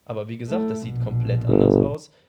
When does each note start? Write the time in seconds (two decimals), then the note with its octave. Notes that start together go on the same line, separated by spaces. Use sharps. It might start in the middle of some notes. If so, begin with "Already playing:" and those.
0.49 A3 E4
0.88 A#1 B2
1.49 G1